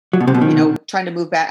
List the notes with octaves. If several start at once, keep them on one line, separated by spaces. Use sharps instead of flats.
F#3
B2
C3
B2
D#3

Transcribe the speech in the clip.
you know, trying to move back.